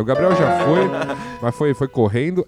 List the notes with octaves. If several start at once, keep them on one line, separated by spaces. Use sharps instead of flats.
A3 D5
F2 C#5
F3 F5
A3 C#5
C#3 B4